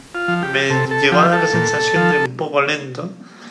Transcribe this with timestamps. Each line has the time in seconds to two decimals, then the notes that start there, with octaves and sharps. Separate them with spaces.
0.15 F4
0.28 F3
0.43 G4
0.70 C3 A4
0.91 A4
1.12 F3 G4
1.33 A4
1.53 A#2
1.96 F3